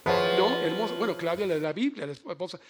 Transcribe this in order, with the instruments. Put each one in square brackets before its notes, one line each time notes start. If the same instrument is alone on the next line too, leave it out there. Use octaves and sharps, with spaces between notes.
[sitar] F3 [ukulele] E4 E5 F#5 [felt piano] G#4 C#5 [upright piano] B4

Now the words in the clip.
¿no? Hermosa. Bueno, Claudia, la de la Biblia, la esposa.